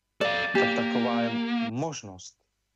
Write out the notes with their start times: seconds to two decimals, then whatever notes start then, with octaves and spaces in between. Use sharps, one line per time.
0.21 A4 D5 F5
0.55 A#3 G4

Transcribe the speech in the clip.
tak taková je možnost